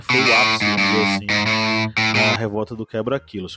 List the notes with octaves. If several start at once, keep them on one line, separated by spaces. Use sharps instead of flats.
B2
A2
A#2
A2
G#2
G2
G#2
A2
A2
A#2